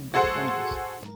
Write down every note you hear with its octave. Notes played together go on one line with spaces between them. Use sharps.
F#4 G#4 A4 C5 F#5